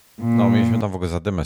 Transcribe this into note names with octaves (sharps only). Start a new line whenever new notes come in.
A#2